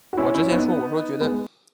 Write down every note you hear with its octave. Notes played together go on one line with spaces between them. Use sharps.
F#4
C#4 E4
C#4 E4
B3 D#4
G#3 B3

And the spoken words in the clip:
我之前说我说觉得